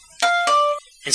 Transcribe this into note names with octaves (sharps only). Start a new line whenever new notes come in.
F5
D5